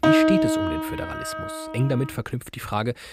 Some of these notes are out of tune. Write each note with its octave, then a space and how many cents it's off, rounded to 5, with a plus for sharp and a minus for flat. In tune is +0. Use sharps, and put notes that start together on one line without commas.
D#4 +25